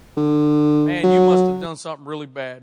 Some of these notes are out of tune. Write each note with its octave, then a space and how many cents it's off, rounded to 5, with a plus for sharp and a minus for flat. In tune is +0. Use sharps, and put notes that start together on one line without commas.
D3 +30
F#3 -10